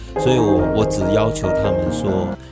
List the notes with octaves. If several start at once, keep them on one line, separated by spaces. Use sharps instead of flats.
D#3 G#4 C5
D#4 G#4
D#3 D#4 G#4
G#4 C5
F2 A#4 D#5
D#3 G#4 C5
D#3 A#4 D#5
D#3
C3 A#4 D#5
D#3 G#4 C5
A#2
C2